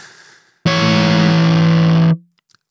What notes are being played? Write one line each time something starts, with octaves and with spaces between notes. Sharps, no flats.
E3 C#5